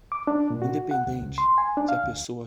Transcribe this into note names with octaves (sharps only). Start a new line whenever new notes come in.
D6
D4
A#2
F#4
F#5
D2
C#2
C6
G#5
D4
F5
D2